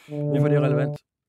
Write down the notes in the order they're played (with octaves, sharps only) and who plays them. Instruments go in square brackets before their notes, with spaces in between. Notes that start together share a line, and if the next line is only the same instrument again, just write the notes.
[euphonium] D3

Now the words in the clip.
Hvorfor Jamen, er det relevant?